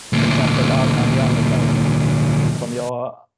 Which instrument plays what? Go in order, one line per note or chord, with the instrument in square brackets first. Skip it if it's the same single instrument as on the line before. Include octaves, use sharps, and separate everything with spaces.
[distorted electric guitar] D2 A#2